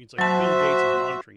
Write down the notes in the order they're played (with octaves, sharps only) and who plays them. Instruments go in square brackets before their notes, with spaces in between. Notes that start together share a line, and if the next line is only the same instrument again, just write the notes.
[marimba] F#3 A5 [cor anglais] F#4 [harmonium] C5 [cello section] E5